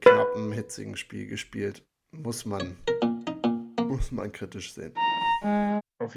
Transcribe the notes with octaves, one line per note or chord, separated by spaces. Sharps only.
B4
C#5
A#4
A#2
D#4
A#2
A#3
A#5
G#3